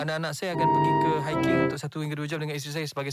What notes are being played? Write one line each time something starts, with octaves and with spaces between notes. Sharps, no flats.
G#1 D3 E4 G4 A#5
F#1 C2 C3 E4